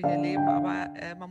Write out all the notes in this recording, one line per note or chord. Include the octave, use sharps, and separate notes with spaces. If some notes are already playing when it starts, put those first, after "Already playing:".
D3 D5 F5
D3 G5
F5